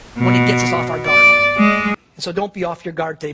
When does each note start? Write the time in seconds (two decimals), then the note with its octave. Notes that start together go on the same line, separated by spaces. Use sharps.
0.18 B2
1.06 D5
1.58 G#3